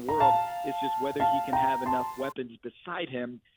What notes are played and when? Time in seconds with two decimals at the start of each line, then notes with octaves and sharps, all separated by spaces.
0.09 A#5
0.20 F5 A5
1.20 F5 A5
1.53 G5 A#5
1.86 A5 C6